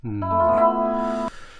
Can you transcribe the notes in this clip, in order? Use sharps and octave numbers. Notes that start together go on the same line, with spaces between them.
E4
A3
F4
B3
E4